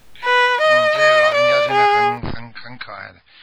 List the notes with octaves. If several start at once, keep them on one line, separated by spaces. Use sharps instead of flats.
B4
D#5
D#5
D5
G#4